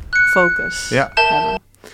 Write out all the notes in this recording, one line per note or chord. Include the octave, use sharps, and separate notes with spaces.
F#6 C#7
A#4 E5 A5 G6 E7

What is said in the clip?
focus Ja. hebben.